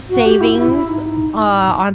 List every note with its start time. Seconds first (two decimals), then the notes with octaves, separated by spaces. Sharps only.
0.09 F#4
0.25 G4
0.40 E4
0.56 E4
0.72 E4
0.88 D#4